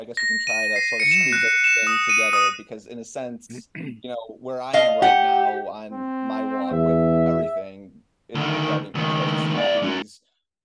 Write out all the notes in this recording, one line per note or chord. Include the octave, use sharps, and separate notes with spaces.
A#6
D#7
C7
C#7
E7
F#6
E7
D#6
D#7
D#6
D#5 F5
G4 F#5
C4
E2 E5
D2 D#3
C#2 D#3
B3 D5
C#4 F#4